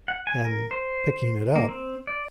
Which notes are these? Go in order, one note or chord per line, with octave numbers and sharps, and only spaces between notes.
F#5
G#5
A#4
C5
A#3
C4
D5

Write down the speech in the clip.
and picking it up,